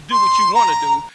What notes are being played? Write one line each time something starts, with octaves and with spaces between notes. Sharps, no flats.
C6
A#5